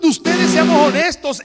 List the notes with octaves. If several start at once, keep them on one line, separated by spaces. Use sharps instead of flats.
F#3 G3 B3